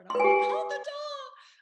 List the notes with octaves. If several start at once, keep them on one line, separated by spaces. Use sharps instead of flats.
G4 B4 G#5 C6